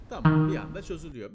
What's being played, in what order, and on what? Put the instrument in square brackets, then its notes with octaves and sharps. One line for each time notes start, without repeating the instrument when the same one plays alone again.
[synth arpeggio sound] D#3